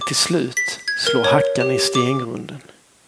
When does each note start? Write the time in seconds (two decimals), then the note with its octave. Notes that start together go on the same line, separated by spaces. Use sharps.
0.01 D6
0.57 B6
0.88 G#6
1.07 A#4
1.24 C#5
1.61 G4
1.95 D6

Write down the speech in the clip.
till slut slår hackan i stengrunden.